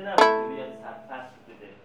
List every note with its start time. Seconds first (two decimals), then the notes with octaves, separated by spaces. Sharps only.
0.18 A3 E4